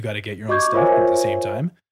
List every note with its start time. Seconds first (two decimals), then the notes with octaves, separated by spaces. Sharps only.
0.49 F#4 D#5 C#6 D6 G6 G#6
0.74 F4 A#4 C5 C#5 E5 G#5